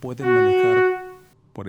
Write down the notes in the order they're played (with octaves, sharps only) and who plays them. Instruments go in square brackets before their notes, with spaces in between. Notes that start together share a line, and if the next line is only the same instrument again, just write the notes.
[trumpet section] F#4